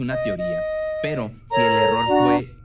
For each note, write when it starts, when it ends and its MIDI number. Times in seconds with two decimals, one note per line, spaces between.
0.10 0.34 75
0.38 1.21 75
1.51 1.92 69
1.51 1.92 70
1.51 1.92 73
1.51 2.37 82
2.06 2.34 62
2.06 2.34 66
2.06 2.34 74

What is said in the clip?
una teoría. Pero si el error fue